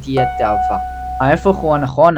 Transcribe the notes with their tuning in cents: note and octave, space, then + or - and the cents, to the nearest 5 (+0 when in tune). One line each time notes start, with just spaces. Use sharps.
F#5 +0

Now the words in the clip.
תהיה תאווה. ההפך הוא הנכון,